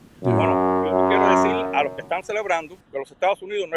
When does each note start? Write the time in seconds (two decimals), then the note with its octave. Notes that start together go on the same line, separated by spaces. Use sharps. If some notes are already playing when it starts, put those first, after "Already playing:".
0.24 F#2
0.90 F#2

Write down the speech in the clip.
Bueno, yo le quiero decir a los que están celebrando que los Estados Unidos no